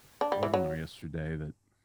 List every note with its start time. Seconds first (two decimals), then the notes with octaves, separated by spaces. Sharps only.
0.21 D4
0.32 G3
0.43 E3
0.54 F#3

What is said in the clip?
webinar yesterday that